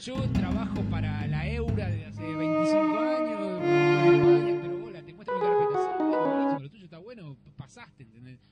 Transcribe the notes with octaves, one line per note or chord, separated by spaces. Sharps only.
F1 A#1
G3 C4
G2 G#3
G#1
D2
G#2
D#4
D3 F4
B4
G#4
F#4
D#4
B4
C#4